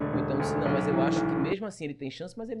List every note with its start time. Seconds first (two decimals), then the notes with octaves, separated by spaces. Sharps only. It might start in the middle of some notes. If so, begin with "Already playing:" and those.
Already playing: E1 D3 A3
0.13 E1
0.40 D2
0.66 B1
0.90 E3
1.16 B1